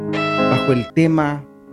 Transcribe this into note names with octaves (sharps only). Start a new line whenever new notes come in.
E5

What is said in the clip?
bajo el tema